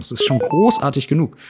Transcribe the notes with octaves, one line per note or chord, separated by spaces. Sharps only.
G#4
E5
B4
A5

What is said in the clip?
Es ist schon großartig genug.